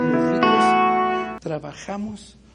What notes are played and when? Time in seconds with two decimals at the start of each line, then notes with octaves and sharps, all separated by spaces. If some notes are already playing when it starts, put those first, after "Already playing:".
Already playing: E3 B3
0.13 E4
0.43 A3 F#4